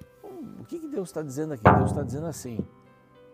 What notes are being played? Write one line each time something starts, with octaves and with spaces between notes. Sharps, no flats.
F2 G#2 B2 D3 G3 G#3